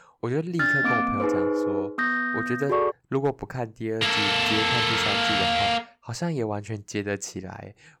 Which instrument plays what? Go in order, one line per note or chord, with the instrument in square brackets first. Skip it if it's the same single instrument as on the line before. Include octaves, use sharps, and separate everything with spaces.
[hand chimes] D4 F6 A6
A#3 C4 D6 D7
D#4 G#4 B4 C5
B3 D#6 G6 A#6
F#4 G#4 A4 D5 C#6
[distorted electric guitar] A#3 A4